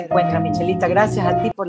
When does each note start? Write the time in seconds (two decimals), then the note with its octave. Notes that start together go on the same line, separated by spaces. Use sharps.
0.11 E3 D#5 F5
0.30 G#2
0.49 A#1
0.67 F#3
0.88 B2
1.05 B1
1.24 F3 D#5 F5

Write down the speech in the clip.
encuentra Michelita. Gracias a ti por